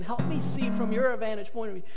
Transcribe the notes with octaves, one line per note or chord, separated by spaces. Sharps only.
C3 F3 F#3
G3 A#3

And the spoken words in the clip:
Help me see from your vantage point of view.